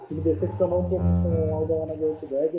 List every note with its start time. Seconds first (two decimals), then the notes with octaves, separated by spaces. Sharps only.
0.11 F#2
0.40 G#2
0.70 F2
0.98 F2
1.28 G#2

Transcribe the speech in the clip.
que me decepcionou um pouco com o Alda na Go é